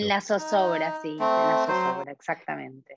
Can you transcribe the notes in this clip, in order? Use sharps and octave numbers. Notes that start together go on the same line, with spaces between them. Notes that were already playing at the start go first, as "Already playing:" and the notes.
D#4
A3 C4
F#3 C5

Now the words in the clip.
En la zozobra, sí, en la zozobra, exactamente.